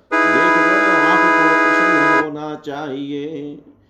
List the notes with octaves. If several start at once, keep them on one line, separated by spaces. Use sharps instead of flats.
D#4 E4 G#4 B4